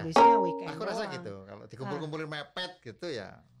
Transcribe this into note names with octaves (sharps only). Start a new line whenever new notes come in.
C#4 A#4